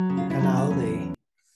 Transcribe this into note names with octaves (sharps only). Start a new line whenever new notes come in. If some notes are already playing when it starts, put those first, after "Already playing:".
Already playing: F#3
C#3
F4
E4
F#3 D#4
D4
E2 C#4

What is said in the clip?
canal, they